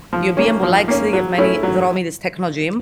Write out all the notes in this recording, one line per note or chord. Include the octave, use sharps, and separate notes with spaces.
F3
A#3 C#4
F3
A#3 C#4
F#3
A3 C#4 E4
F#3